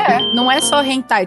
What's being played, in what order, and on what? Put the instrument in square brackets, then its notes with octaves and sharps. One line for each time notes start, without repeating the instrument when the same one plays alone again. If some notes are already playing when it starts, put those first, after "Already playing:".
[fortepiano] G#3
[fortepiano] A#3 [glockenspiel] G7
[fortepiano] C4
[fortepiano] A#3 [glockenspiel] G7